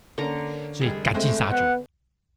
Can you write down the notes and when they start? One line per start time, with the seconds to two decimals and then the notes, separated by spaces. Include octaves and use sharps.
0.18 D3 A#3 C#4 A#5
0.81 F1 G3 G#4
1.14 A2 G#3 A3 C4
1.51 B3 F#5